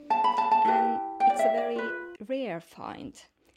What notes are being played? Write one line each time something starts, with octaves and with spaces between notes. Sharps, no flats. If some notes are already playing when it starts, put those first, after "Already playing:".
Already playing: D4
A5
B5
A5
A5
E4 G4 B4
G5
D5
E5
D5
F4 B4